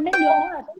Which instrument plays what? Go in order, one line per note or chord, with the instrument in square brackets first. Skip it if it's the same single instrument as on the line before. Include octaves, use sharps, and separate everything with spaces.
[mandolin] G5